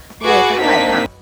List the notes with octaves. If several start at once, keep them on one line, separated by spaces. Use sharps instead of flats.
F#4 G#4 B4 C#6 D6
A#3 C4 D4 D#4 B6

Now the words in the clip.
因为他害怕。